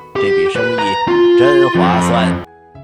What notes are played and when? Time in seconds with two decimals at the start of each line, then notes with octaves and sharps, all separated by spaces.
0.16 G4
0.56 B4
0.79 A#5
1.08 F4
1.75 F2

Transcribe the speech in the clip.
这笔生意真划算。